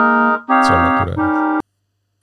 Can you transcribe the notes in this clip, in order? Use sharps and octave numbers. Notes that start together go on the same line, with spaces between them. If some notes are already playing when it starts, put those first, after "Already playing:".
Already playing: G#3 A#3 D#4 A#4
C4 D#4 G4 C#5 F5
G3 C#4 D#4 G4 A#4